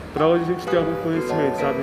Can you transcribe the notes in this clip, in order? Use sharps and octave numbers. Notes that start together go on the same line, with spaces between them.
F#5 G5 C#6
G4 B4 F5 G#5 D#6 F#6
B3 F#4 A4 B4
C#5 D#5 F#5 A5
A#3 A#4 B4 E5 B6 D7